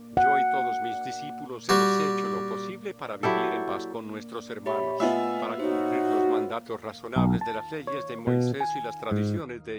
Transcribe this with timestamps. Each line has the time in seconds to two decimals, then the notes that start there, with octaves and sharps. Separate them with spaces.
0.17 F#5
1.69 G3 F#4
3.23 F#3 E4 G4 A4
4.66 G4 C#5 E5 B5
5.00 A3 B3 F4 D#5 E5 G#5
5.60 D#4 F#4 C5 C#5
7.16 B1
7.41 A5
7.87 C#5
8.27 B2
8.61 G#5
9.11 G#2